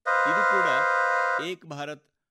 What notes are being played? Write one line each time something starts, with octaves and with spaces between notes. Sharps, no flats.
B4 C5 D#5 F5